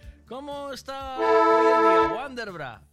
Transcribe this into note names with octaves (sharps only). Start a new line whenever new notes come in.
E4 A4